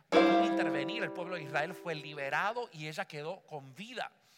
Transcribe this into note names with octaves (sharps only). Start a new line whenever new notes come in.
G3 E4 B4 C5 F5